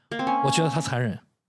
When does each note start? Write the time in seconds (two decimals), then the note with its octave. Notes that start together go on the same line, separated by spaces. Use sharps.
0.11 A#3
0.19 C4
0.27 C#4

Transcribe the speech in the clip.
我觉得他残忍。